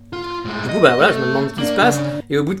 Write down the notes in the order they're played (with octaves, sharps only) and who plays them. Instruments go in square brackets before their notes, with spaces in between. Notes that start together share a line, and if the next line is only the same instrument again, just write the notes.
[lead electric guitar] F4
A2 G#3
D#5
A3
[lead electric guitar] A#3 [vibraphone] D4 D5
[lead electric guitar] C#3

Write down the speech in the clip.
Du coup, bah voilà, je me demande ce qui se passe, et au bout de